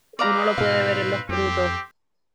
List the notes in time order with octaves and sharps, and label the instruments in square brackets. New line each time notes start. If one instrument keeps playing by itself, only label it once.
[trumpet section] C4 B4 [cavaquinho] D5 F5 A#5
[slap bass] G#2 B2 [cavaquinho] F5
[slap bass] F2 [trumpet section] C4 G4